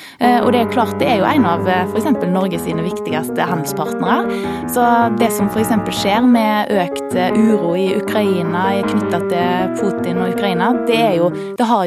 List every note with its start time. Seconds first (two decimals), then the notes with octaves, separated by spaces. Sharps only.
0.23 G#3
0.42 G2
0.61 G#3
0.81 G2
1.00 E3
1.19 G#1
1.38 G2
1.57 G2
1.76 G#3
1.95 G#3
2.15 C#4
2.33 G#3
2.53 E2
2.72 G#3
2.91 G#3
3.10 B2
3.29 A#3
3.47 C#3
3.67 G3
3.86 A#3
4.06 A#3
4.24 G3
4.43 E2
4.62 E2
4.82 B3
5.01 A#2
5.20 G#3
5.39 B1
5.58 B1
5.77 B1
5.97 B1
6.15 B3
6.34 C#4
6.54 C#4
6.73 C#4
6.91 G#4
7.11 B2
7.30 G#3
7.49 C#4
7.68 C#4
7.87 G3
8.07 G#2
8.25 G3
8.45 G#2
8.64 A#3
8.83 G#2
9.02 G3
9.20 G3
9.40 B2
9.59 E4
9.78 A#3
9.97 B2
10.16 A#3
10.36 A#3
10.55 A#3
10.73 E4
10.93 D#3
11.12 D#3
11.31 G3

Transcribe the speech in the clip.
Eh, og det er klart det er jo en av f.eks. Norge sine viktigste handelspartnere. Så det som f.eks. skjer med økt uro i Ukraina knytta til Putin og Ukraina, det, jo, det har